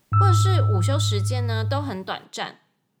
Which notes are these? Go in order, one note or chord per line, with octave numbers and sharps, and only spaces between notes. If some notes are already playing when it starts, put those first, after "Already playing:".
G#2 E6